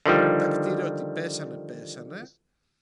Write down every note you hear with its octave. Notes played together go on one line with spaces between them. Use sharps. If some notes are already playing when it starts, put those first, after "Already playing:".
D3 D#3 F3 G3